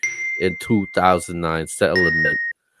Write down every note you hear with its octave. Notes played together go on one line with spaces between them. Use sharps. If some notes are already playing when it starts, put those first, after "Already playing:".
C7
A#6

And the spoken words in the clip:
in 2009 settlement.